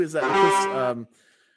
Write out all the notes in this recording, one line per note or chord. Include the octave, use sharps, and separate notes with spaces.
C3
G#2
G3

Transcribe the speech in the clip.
Is that of course, um,